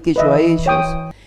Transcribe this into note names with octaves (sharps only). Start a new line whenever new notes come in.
E3 B4 D#5 E5
C#5 G5 D#6